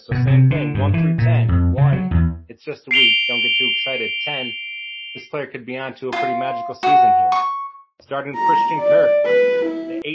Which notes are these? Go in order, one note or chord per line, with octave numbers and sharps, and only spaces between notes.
B2
C3
D3
G2
E3
A#2
F2
C#3
F#3
E2
C7 D7 F7 G7
F4
F#4
C#6
A#5
D5
B4
E4